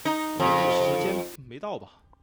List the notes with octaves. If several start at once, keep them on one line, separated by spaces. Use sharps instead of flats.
D#4
F2